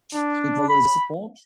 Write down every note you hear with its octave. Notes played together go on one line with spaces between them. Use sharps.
D4
B5